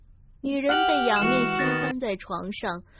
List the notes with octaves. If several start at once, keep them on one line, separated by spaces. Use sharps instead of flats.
G4 F#5 F6 F#7
E3 G#3 F#4 E7
D#3 B3 A6 A#6